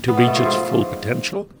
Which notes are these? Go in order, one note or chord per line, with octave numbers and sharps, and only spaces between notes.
B3
B2
A3
F3
G#2